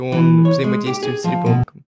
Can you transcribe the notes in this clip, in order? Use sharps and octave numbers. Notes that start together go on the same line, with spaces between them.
E3
C#5
G#3
G4
G#4
F3
B2